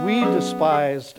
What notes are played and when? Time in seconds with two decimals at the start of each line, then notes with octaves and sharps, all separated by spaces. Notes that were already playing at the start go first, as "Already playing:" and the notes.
Already playing: B3
0.22 F#3 C#4 G#4 B4
0.71 G#4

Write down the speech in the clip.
we despised